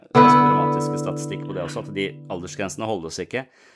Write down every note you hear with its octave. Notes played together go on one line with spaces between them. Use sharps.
D3 B3 E4 B4